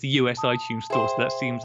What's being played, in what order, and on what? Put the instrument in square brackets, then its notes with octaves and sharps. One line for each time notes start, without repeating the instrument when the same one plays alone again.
[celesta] A5 D#6
[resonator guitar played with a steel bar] G#4 C5 [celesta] E5 G5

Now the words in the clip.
the US iTunes store, so that seems